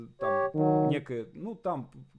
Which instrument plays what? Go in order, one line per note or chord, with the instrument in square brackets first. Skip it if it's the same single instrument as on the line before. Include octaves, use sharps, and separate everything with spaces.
[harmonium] G4 C#5
[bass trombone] D#3 [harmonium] F#3